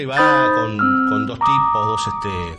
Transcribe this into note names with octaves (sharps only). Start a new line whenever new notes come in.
D#4 C5 B5 D#6 G6 A6
C4 E6 F6
A#5 D6 D#6